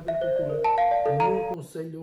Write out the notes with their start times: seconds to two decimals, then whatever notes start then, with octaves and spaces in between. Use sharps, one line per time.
0.08 E5
0.21 C5
0.36 D5
0.50 A#4
0.64 A5
0.78 F5
0.91 D5
1.06 A4
1.20 A#5
1.34 F5